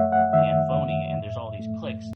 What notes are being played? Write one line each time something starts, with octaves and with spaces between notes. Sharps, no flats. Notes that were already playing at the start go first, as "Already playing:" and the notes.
Already playing: F#2 A3 C#5 E5 F#5
F#5
D#3 E5
F#2
A2
A3